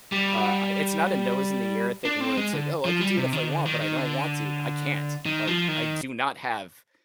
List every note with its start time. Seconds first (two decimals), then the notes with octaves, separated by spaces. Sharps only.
0.12 G3
2.05 D4
2.21 C4
2.37 G#3
2.53 D3
2.85 F3
3.01 G3
3.17 C3
3.33 D#3
3.49 D3
3.66 D#3
3.81 D#3
3.97 D3
5.26 D#3
5.47 F3
5.68 D#3